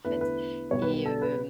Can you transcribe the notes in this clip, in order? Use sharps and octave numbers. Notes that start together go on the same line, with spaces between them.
E2 D3 A3 E4 B4
B4
B1 B2 G3 C#5
B4
B4
A4
B4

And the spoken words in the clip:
fait. Et,